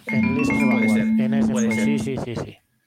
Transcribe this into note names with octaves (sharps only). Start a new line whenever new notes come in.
A3
B3
C#4
A3
B3
A3
A3
A3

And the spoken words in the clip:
En el ISS Vanguard. En ese fue, sí, sí, sí, sí.